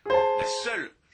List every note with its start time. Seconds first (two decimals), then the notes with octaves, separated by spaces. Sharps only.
0.06 G#4
0.10 C5
0.14 A5